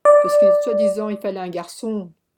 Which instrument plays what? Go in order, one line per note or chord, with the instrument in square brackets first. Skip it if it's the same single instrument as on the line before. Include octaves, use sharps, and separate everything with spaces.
[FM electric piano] D5